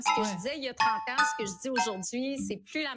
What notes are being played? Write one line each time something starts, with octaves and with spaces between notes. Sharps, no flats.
G#5 A5 B5 E6 C7
A5 C#6 A6 A#6
A5 D#6 F#6 A6
F#5 A#5 G6